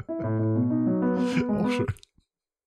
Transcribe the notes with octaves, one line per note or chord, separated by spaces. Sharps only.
E4
A2
A2
B2
D#4
F#3
B3
B3
B3
G#3
B3